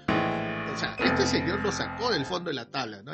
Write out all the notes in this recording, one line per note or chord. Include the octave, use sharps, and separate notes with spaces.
A#1 A2 E3 G#3
F1 F2 B3 D#7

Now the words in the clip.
o sea, este señor lo sacó del fondo de la tabla, ¿no?